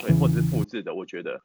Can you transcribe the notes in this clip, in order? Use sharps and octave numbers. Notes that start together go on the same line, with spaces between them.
E2 C#3 E3